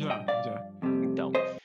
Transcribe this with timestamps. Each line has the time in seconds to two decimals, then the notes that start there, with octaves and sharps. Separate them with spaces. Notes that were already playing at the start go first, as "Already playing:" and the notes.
Already playing: G2 F3
0.10 D#5 G5
0.28 D5 F5
0.82 F2 C3 G3
1.35 C5 D#5